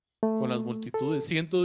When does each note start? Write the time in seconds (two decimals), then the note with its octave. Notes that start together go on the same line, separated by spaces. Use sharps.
0.23 A3
0.94 A4